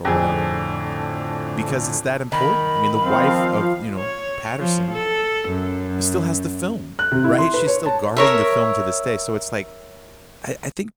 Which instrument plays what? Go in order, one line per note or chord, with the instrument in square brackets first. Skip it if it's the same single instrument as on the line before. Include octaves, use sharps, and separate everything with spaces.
[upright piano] F2 G#4 [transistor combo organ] A2 D3
[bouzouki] D#3 [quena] B5
[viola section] F3 F5 [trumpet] C4
[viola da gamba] C#5
F3
A4
F#2
[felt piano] F#6
C3
E4
C6
B4
C#5
A5
[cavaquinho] A#4 C#5 E5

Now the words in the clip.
or whatever because it's that important. I mean, the wife of, you know, Patterson still has the film, right? She's still guarding the film to this day. So it's like, I, I think